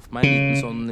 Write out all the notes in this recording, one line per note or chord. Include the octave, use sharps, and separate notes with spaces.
C#3